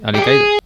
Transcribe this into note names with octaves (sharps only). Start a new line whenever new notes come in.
G4
G#4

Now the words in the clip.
alicaído.